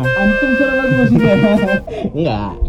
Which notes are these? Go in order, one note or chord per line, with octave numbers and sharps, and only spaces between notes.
C5
A#4
A#4
C5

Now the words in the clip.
Antum suara bagus juga. enggak.